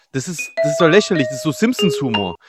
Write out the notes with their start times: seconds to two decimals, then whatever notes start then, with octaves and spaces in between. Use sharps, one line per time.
0.39 D#7
0.57 E5
0.80 D6
1.15 D#5
1.79 G#4
2.14 A#5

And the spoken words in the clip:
Das ist, das ist doch lächerlich. Das ist so Simpsons-Humor.